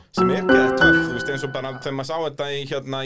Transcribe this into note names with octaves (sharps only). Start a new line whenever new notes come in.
F#3 E6
C4 G4 F#6
E3 F#6